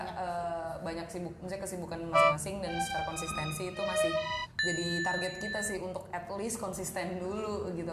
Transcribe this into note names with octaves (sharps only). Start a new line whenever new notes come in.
D5 E5 B5
G5
D#6
D#5
B5
A6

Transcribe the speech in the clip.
eh, banyak sibuk misalnya kesibukan masing-masing dan secara konsistensi itu masih jadi target kita sih untuk at least konsisten dulu gitu.